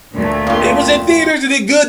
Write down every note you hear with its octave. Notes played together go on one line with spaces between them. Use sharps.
D2 A#2 A3
F2 F4